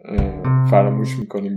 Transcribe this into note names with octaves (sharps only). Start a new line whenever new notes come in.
D3
C3